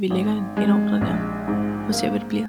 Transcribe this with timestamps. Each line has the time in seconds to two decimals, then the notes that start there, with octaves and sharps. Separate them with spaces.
0.10 G#1
0.57 G#3
1.01 A#1
1.48 G#2
1.92 A#3